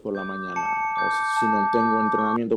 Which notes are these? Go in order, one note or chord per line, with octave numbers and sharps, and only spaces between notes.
D6 G6
A5 C#7
D6 G6
A5
D6 G6
C#6